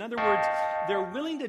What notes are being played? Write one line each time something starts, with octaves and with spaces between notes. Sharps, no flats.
D#5 F5 G5 A5 C#6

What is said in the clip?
other words, they're willing to